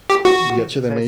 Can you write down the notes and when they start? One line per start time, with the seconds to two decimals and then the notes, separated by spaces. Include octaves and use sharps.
0.10 G4
0.25 F#4